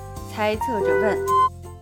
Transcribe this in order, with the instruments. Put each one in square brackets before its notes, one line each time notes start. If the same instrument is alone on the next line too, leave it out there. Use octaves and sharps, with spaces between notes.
[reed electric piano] A#5
[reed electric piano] G4 [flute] B4
[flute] C6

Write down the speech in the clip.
猜测着问